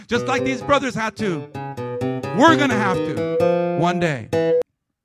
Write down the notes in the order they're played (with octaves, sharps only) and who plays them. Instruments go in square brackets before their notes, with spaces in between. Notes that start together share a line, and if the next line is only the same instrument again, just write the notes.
[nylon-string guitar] B2
C3
C#3
D3
C#3
B2
C3
C#3
C3
B2
D#3
E3
F3
E3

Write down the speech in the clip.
just like these brothers had to. We're going to have to one day.